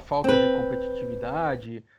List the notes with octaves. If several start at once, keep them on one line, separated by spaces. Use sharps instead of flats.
C4 B4